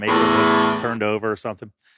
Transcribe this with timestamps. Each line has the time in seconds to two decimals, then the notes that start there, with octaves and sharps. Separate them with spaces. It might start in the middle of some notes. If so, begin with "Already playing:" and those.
0.08 E2 A2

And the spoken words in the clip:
Maybe their hooks turned over or something,